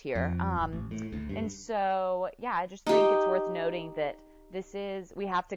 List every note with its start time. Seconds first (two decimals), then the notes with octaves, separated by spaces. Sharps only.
0.15 F2
0.56 D1
0.73 A1
0.91 A2
1.12 D2
1.29 G2
2.87 D#4 G4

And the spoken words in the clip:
here um, and so, yeah, I just think it's worth noting that this is, we have to